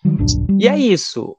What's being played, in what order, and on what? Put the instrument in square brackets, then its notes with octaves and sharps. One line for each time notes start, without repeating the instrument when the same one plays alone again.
[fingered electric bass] D#3 F#3 G3
D1 A#1 F#2 D4
G3